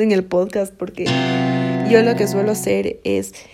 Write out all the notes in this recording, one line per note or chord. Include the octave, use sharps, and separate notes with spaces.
C3 F#3 B3 F4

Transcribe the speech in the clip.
en el podcast, porque yo lo que suelo hacer es